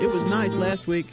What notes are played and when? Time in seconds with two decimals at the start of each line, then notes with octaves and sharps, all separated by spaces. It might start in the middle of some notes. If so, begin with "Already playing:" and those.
Already playing: G3 G4 A#4
0.20 A2
0.53 G3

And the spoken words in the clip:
It was nice last week.